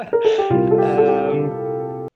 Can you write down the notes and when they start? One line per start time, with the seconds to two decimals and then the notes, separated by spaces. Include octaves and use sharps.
0.13 A#4
0.25 A4
0.38 G4
0.50 C2 A#2 G3 F4
0.71 A4
0.78 G4
0.98 A4
1.07 G4